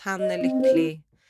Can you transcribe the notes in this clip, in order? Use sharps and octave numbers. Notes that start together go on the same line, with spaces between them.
D#5
C4
C5
E4